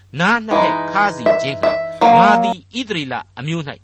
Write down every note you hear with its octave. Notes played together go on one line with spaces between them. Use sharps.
E3 G#3 D#4
E5
E5
F#3 A#3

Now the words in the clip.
နားနှစ်ဖက်ခါးစီခြင်းဟာငါသည်ဣသရေလအမျိုး၌